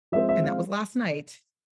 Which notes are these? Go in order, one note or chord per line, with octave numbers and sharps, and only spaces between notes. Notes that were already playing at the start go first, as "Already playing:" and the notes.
F3 G#3 C4 E5
E5
F5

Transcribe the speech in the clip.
And that was last night.